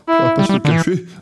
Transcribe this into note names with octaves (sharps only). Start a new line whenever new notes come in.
E4
G3
G3
D3
E3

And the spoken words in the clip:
Puis on va pas se le cacher,